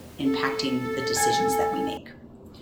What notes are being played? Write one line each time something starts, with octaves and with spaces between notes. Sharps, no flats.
A4
G#5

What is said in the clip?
impacting the decisions that we make.